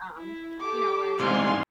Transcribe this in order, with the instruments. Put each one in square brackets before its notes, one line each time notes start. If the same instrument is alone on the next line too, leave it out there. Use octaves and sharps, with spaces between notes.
[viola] E4
[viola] G4 A4 [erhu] D6
[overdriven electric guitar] C2 G#2 [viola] F5 G#5 [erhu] C6